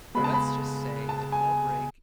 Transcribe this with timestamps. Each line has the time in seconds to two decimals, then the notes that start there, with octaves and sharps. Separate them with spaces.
0.15 C#3 G#3 B3 B5
0.24 A5
0.34 B5
1.09 A5
1.32 G#5